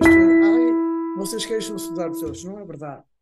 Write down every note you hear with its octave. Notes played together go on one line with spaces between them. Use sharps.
E4 B6